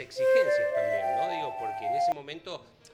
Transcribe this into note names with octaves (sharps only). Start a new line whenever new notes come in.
C5
D5
E5
G5
A5
G5
F5